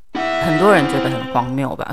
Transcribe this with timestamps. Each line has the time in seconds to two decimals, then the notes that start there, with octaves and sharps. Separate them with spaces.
0.15 E4 E5 F#5
0.69 C4